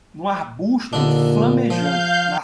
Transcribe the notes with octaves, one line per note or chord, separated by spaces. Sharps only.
D#2 A#2 D3 D4
F3 F5 G6